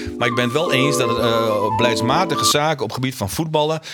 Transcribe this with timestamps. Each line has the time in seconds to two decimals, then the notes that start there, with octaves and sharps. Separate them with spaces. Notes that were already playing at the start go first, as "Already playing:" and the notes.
Already playing: B3 D4 F4 G#4
0.21 D6
0.32 C6
0.43 D6
0.66 B3 F4 G#4 B4 D5 C6
0.75 D6
0.84 C6
0.93 D6
1.03 C6
1.22 D6
1.27 C6
1.50 C6
1.60 B5
1.70 A5
1.79 A3 C4 E4 A4 D5 B5
2.34 D6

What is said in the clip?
Maar ik ben het wel eens dat het beleidsmatige zaken op het gebied van voetballen,